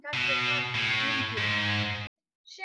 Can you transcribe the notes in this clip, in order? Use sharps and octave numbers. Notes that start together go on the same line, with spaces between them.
B2
A2
G#2